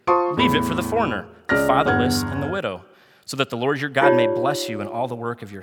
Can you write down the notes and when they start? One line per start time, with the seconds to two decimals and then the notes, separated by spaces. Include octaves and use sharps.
0.07 F4 C5 A5 C6 C#6 D#6
0.37 E2 A2 B5
1.49 C#2 D5 F6 A#6
1.85 G1 E2 F#5 F6 G#6
4.01 D#4 F4 G4 C#5 D5